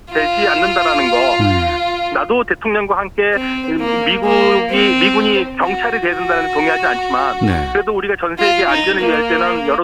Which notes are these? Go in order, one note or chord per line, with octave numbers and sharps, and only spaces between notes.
F4
C4
A#3
A#3
C4
F#4
F#4
F4
D#4
A#3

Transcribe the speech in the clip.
되지 않는다라는 거. 음. 나도 대통령과 함께 미국이 미군이 경찰이 돼야 된다는 데 동의하지 않지만 네. 그래도 우리가 전 세계 안전을 위할 때는 여러